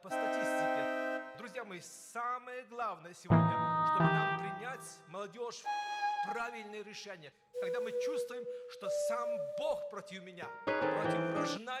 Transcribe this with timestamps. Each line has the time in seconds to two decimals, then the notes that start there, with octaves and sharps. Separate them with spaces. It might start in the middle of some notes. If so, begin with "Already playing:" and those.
0.11 C4 D#4 E5 G5
3.30 A2 E3 A#3 D#4
4.00 D#3 E3 G4
5.65 G#5
7.55 B4
8.84 D5
10.42 A#4
10.67 C#4 D#4 G#4 B4
10.81 D#3 C4 G#4 A4
11.04 E3 G5
11.36 D4